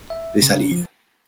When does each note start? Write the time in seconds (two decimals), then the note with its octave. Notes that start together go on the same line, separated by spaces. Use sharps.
0.10 E5
0.42 C#3
0.72 F3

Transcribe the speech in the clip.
de salida.